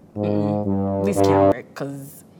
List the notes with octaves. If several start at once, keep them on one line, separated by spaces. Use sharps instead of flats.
G#2
G2
G2